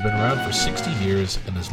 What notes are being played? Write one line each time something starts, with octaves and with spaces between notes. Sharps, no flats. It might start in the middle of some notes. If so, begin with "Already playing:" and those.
Already playing: F#5
C3 F3 G#3
A2
F#3 A#3
A2 F5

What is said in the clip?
been around for 60 years and has